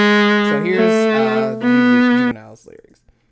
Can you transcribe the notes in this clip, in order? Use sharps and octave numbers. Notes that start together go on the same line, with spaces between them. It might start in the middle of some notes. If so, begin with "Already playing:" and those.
Already playing: G#3
A3
B3